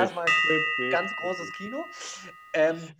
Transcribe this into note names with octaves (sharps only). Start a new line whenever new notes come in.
D#6 A#6 B6 E7 F7